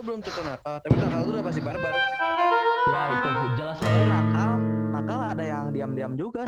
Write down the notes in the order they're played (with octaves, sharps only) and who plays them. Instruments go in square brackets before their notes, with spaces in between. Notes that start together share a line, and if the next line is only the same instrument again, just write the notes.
[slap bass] A#2 D#3 B3
[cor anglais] C5
G5
G5
E4
F4
A#4
A#4
B4
F3
B3
C4
A#4
[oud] A2 D#3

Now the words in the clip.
belum tentu nakal, tapi nakal tuh udah pasti barbar. Ya itu jelas Tapi banget. nakal, nakal ada yang diam-diam juga